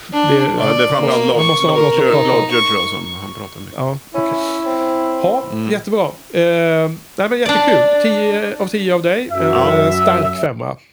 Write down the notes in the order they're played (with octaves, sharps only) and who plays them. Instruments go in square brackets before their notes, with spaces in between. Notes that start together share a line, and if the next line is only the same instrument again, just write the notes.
[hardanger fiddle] D4
D5
A#3
C#6
A#4
D#4
C#6
[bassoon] C#4 [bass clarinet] E4
[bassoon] C4
[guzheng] D4 D5
[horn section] F#2 E5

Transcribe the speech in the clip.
det, ja, han det är framförallt måste, han måste ha något att Lodger, om. Lodger tror jag som han pratar mycket om. Ja, okej. Ja, Mm. jättebra. Eh, nej, men jättekul. 10 av 10 av dig. En Ja. eh, stark femma